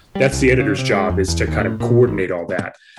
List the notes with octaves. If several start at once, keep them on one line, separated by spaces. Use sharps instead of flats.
G3
C2
C#3
C3
G#3
F2
E2
D#2
A2
A#2
A1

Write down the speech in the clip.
That's the editor's job is to kind of coordinate all that.